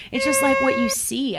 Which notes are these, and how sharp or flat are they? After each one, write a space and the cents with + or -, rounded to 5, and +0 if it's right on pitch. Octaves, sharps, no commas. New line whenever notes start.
C#5 -40